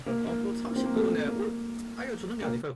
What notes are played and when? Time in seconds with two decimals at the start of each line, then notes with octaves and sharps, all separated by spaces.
0.06 A#3
0.26 A#3
0.66 A#3
0.76 C4
0.85 A#3
0.96 A3
1.27 A#3
2.41 A#3